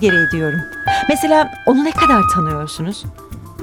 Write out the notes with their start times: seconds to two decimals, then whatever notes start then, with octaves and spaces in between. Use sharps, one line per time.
0.09 G#6
0.88 G5
1.98 D#6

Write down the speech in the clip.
gereği diyorum. Mesela onu ne kadar tanıyorsunuz?